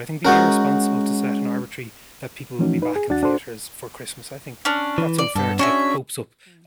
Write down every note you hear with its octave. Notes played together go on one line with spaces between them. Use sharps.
G#3 C#4 D#4 F#4 A#4
E3 F3 A3 C#4 D#4 F#4
D#4 B4
G#4
D#2 D4 F#4 F#5 A6
D4 F#4 A4 C5 C6
C#4 D4
E3
D5
G2 B3 A4
C#4 D4 F#4 G#4 E5